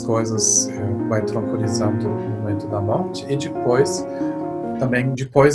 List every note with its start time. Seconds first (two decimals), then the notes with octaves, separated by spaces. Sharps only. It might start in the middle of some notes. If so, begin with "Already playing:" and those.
Already playing: A#2 C4
0.13 D#4
0.35 G#3
0.56 C4
0.77 A#2
0.99 D#4
1.21 G#3
1.42 C4
1.63 A#2
1.84 D#4
2.05 F#3
2.27 C#4
2.48 D#3
2.70 F4
2.91 F#3
3.13 C#4
3.34 D#3
3.55 F4
3.77 F#3
3.98 C#4
4.20 D#3
4.41 F4
4.63 A#3
4.85 C#4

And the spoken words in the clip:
coisas, uh, vai tranquilizando no momento da morte e depois, também depois